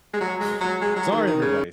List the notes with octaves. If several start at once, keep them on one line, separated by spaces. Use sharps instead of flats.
G#3
F#3
G#3
F#3
G#3
F#3
D#3
D#3
C#3